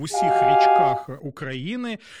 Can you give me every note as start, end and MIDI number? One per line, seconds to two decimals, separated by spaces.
0.13 0.98 66
0.13 0.98 67
0.13 0.98 75
0.13 0.98 77
0.13 0.98 80